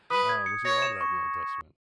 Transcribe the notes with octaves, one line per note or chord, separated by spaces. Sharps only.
B4 D#6
G#6
C#7
C#5 A#6
E7
C#6